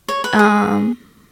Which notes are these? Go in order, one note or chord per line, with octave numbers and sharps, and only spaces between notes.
C#5
B4
G#4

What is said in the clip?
Um,